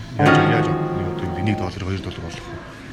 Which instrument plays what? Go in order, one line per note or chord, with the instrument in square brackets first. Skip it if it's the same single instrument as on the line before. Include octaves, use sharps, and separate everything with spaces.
[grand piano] D3
[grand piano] D#3 [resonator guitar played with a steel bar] F3 G#3 C#4 F#4